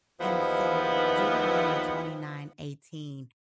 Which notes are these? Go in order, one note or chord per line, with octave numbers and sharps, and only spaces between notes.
D#2 E3 F3 G#3 B3